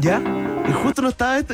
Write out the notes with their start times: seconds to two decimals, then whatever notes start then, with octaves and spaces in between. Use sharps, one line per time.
0.06 C2 E4
0.26 C2
0.35 D4
0.45 C2 G#4
0.57 F4
0.65 C2 E4